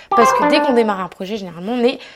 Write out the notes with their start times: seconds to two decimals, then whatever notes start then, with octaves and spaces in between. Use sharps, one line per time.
0.11 G4
0.22 C5
0.32 B4
0.42 D4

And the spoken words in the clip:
parce que dès qu'on démarre un projet, généralement on est